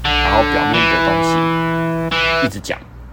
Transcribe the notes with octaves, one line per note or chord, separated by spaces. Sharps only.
D3
E3
E3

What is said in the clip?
然后表面的东西一直讲，